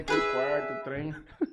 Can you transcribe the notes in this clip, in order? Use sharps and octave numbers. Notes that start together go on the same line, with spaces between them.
G#4 B4 E5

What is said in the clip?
aqui no quarto, o trem.